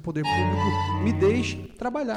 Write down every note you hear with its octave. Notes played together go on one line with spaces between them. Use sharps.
F#2 D3 F#3 G#5 A#5
A5 B5
F#2 D#3 F#3